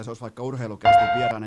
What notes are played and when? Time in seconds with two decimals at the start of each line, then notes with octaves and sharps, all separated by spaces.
0.85 F5